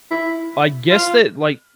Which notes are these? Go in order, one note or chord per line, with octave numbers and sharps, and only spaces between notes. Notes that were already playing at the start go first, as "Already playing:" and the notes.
E4
F4